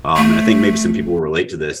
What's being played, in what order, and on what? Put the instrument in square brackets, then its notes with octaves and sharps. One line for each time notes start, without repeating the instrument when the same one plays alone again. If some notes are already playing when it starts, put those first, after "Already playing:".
[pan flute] A3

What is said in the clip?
Um, and I think maybe some people will relate to this.